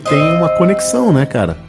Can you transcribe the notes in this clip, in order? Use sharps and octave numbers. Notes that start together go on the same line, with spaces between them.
C4 C5 D#5